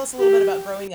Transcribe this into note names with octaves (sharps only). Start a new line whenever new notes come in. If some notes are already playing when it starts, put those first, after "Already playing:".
G4